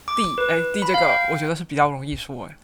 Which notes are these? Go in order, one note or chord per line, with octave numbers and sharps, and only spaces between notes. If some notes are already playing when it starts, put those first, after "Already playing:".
D6
B4
B5
F5
G5